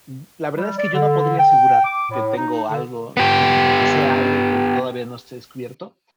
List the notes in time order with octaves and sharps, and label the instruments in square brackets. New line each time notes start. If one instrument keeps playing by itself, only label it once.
[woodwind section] G3
D5
D3
G5
D6
A2
D#4
D3
[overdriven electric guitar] B3 G4